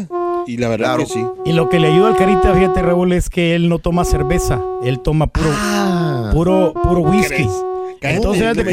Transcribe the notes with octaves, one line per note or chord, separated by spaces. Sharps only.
F4
D#4
F#4
F#4
F#4
F4
D#4
F4
F#4
F#4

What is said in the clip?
Sí. Y la verdad Claro. que sí. Y lo que le ayuda al Carita, fíjate Raúl, es que él no toma cerveza, él toma puro Ah. puro puro whisky. ¿Crees? Entonces, ¿Cómo haz de crees?